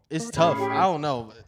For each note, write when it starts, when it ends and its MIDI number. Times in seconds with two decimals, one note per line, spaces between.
0.20 0.30 58
0.36 0.85 45
0.36 0.85 61
0.36 0.85 68
0.36 0.79 83
0.57 0.76 67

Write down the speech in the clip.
It's tough. I don't know.